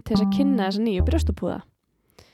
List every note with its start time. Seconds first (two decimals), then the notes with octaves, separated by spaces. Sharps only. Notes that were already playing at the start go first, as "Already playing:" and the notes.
0.14 G3
0.99 D#2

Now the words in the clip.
til þess að kynna þessa nýju brjóstapúða.